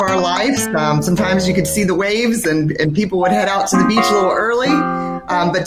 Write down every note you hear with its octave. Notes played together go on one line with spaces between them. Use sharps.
C4
A3
D#2
F#5
A#3 C4 C#4 D#4 G4
F4 G#4 A#4 C#5 F5 F#5
F3 C4 G4
D4